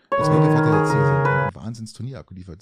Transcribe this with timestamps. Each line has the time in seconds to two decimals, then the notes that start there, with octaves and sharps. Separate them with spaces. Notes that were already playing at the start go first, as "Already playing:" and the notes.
0.12 C#5
0.21 D#3 B4
0.56 A#4
0.72 G#4
0.90 C#3 A#4
1.25 B4